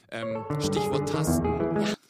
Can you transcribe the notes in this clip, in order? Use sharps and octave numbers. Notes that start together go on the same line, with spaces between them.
C#5
A4
D3
G2
G#4
D3
D#3
E2
G#4
E3
G#3